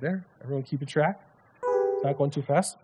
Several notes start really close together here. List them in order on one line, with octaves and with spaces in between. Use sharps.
B4 G#4 G4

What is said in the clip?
there. Everyone keep a track. Not going too fast.